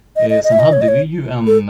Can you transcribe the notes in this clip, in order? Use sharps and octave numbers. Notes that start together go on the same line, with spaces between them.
D#5
D#5
D#5
E5
D#5
C#5
D#5
C#5
A4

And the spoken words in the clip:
Eh, sen hade vi ju en...